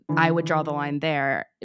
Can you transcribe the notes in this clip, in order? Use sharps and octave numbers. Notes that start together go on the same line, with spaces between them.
D3 E3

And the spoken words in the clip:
I would draw the line there